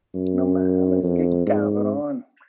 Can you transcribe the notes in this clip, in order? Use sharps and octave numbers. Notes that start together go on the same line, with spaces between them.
F#2
F2
G#2